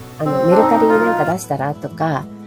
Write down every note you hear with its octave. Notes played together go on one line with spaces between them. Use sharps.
C4
D4
D#4
F4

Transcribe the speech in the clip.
あのメルカリになんか出したらとか